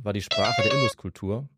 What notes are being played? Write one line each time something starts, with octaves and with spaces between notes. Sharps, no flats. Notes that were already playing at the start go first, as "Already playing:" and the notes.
E5
F5
C#5
C#5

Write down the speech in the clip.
war die Sprache der Induskultur,